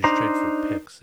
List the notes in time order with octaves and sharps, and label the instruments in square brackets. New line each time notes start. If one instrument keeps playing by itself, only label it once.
[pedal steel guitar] D4 D#4 C5 A#5